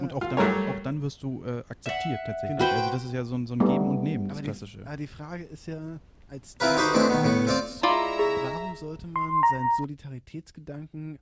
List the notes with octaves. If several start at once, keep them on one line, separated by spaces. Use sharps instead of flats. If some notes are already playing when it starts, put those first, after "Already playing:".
F4
F#3 G3 A3 A#4 C#5
E5 F#5
F#4 B4 C5 G5
G3 A3 B3 D#4 G#4
C4 E4 F4 A#4 B4
D#4 F#4 G4 B4 C5
E3 G#3 A3 C4 D4
D#3 B3
A2 B3
C4 F4 D5
G#3 E4 F4 D5 E5 A#5 B5
G#4
C6
A#5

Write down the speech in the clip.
Und auch dann, auch dann wirst du äh, akzeptiert tatsächlich. Genau. Also das ist ja so ein, so ein Geben und Nehmen, das aber Klassische. Die, aber die Frage ist ja, als Teil, oder zu, warum sollte man seinen Solidaritätsgedanken